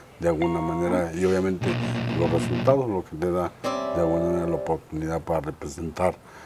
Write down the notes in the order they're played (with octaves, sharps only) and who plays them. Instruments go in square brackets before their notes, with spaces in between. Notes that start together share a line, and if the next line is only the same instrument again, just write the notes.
[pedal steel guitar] F5 A#5 C#6
[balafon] A#3 C#4 D4
[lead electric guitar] B1 A#2
[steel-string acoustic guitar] G3 C4 C#4 D5 E5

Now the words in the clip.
de alguna manera, y obviamente los resultados, lo que te da de alguna manera la oportunidad para representar